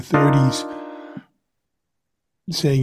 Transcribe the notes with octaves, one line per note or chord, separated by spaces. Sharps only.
D4 D#4 F4 A#4 D#5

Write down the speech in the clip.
30s saying,